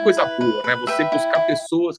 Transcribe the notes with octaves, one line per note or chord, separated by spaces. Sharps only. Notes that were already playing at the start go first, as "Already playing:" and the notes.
Already playing: E4
B4
B4
B4
B4 E5 G5
E4
E4